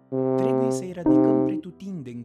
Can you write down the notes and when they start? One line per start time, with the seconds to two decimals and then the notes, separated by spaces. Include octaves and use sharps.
0.12 C3
1.06 C3 D#4